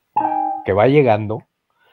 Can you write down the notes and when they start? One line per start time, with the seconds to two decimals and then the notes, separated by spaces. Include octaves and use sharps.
0.16 G#5
0.20 D#4
0.24 G5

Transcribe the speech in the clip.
que va llegando,